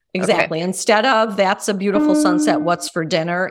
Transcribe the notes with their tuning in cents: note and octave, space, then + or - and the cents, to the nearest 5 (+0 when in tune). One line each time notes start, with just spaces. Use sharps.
D4 +45